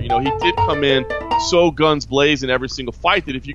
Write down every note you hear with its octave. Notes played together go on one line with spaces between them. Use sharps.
G5
A4 A5
A#5
A4 A#5
D5
A4 C5
D5
E4
A#5